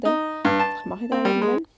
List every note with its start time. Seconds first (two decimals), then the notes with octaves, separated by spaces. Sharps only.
0.05 D#4
0.45 G2
0.60 A5
1.12 C4
1.25 G3
1.42 G#3